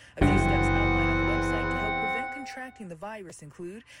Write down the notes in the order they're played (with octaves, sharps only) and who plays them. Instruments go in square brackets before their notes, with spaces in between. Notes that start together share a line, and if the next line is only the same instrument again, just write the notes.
[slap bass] F#1 C3 [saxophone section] E2 [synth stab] G2 [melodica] C4 F#5